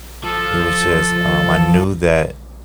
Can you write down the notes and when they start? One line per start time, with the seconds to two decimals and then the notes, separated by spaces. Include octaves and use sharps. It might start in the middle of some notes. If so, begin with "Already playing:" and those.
0.24 F3 A4